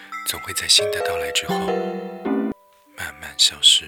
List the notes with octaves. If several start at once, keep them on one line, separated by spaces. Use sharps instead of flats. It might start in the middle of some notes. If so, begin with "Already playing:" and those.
E6 B6 C7
G#4 D5 D#5
B4 F5
F#3 G3 G4 G5 A6 G7
F4 A#4 B4 E5 F#5
A3 C4 C#4 E4 G4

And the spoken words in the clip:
总会在新的到来之后慢慢消失。